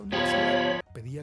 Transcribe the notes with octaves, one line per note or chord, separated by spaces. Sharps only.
F3 B3 G4 C#5 B5